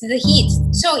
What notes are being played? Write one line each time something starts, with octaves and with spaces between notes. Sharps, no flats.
D2 G#2 G3